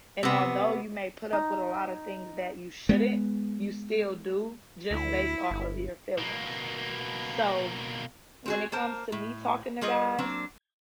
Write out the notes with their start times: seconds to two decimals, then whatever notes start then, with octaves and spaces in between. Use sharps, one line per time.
0.23 C3 B3
1.33 D#4
2.89 G#3 A#3 B3
4.91 D2 E4
5.51 G1
6.18 B2 A#3
8.46 C4 F#4 G#4
8.72 A#3 A#4 C5 A5
9.12 A2
9.81 G3 F4 G#4 A#4 D#5
10.18 F#3 A#3 C4 D4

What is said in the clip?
And although you may put up with a lot of things that you shouldn't, you still do just based off of your feelings. So when it comes to me talking to guys,